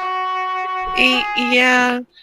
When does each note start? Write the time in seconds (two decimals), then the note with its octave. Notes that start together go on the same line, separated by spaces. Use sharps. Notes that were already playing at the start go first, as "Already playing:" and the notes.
Already playing: F#4
1.13 G#4